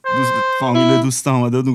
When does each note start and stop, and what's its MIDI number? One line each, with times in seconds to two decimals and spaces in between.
0.05 0.74 72
0.74 1.01 64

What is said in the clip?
دوست فامیل دوستم اومده بود.